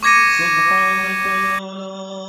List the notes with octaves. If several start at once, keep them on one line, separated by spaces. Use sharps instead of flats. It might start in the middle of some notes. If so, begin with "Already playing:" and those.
C#6 D6 G#6 A#6 C#7 D#7